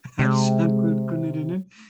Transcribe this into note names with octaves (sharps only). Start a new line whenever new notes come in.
C3 G#3